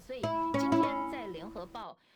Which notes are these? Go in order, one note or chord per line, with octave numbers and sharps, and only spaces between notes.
E4
C#4
E4
C#4